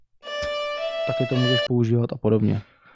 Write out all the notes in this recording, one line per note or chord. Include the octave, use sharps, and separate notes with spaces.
D5
E5
D5